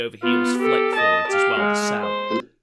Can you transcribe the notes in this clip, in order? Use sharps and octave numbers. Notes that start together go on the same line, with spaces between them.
B3 F4
G4 A4
D#5 A5
G4 F5
G#3
C5